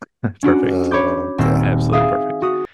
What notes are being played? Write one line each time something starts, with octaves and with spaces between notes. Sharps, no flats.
C#4 D4 F#4
C#5 B5 D6 G6
D#1 C4 E6 F6 A#6
G#4 E5 F5 D#6
F#4 D#6